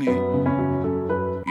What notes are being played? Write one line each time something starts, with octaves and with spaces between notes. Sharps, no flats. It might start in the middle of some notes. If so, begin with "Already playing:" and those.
F#2 B3
C#3
C#4
F#2
F#2 A4
F#2 B4